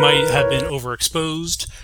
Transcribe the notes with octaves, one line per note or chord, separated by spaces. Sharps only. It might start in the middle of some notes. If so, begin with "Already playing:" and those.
Already playing: A#4 B4
B4
C#5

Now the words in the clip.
might have been overexposed